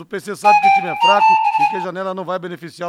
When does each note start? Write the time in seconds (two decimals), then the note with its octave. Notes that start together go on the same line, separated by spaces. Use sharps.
0.45 G#5
0.63 G5
1.01 A#5
1.15 G#5
1.19 A5
1.44 G#5
1.52 A5
1.59 G#5